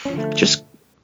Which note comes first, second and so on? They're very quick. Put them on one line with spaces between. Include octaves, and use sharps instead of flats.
C#4 F3 D3 A3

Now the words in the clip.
just